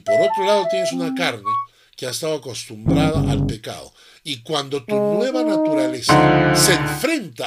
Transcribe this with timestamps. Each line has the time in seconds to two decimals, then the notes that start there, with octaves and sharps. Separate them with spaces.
0.08 E5
0.30 A5
0.64 E5
0.91 C4
1.45 C#6
2.86 G1 E3 C#4
3.14 G1 C#3
4.89 G#3
5.32 D#4
6.09 C#2 D3 F3 D#4 F#5 C6 F#6